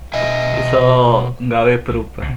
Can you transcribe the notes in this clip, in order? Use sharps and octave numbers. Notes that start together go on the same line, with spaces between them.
B2 D#5 E5 G#5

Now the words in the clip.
iso nggawe berubah.